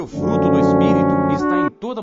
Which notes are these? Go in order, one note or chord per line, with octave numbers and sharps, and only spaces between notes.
F#2 D3 F3 A3 C#4
D4 F#4